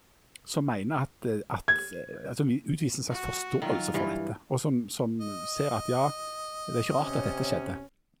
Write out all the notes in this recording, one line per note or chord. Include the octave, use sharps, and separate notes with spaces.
G#6
F#4
D#3 F#3 F4
G2 E3
D#5
C3 C#4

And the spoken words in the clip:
som mener at, at at vi utviser en slags forståelse for dette, og som, som, ser at ja, det er ikke rart at dette skjedde.